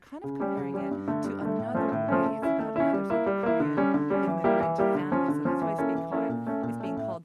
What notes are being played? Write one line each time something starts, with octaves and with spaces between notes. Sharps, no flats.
C#3
G3 C#4 G4
C#3
G3 C#4 G4
G2
D3 A3
G2
D3 A3
A2
F3 A3 C#4
A2
F3 A3 C#4
A3
C#4 E4
A3
C#4 E4
G3
A#3 E4
G3
A#3 E4
D3
G3 C#4
D3
G3 C#4
E3
G3 A#3 E4 G4
E3
G3 A#3 E4 G4
D3
F3 C#4
D3
F3 C#4
E3
A#3 C#4 E4 A4
E3
A#3 C#4 E4 A4
A#2
A3 C#4
A#2
A3 C#4
A2